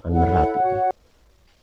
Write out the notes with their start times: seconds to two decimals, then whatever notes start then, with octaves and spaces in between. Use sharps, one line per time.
0.10 E4 A4 C#5 F#5
0.56 F#4 C#5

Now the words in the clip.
akan berat gitu.